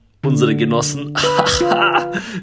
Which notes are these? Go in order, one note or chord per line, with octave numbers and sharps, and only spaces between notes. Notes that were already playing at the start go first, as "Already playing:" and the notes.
D3
B4
F4